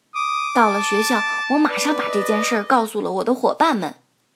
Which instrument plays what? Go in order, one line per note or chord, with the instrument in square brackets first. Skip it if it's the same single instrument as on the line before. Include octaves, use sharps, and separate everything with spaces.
[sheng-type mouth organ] D6 [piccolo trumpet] D#6
[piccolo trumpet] A5
[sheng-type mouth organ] B4 D5
[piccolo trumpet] D#5